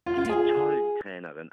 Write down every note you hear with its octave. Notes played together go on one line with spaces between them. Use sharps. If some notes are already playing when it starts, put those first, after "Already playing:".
F4
F4
G#4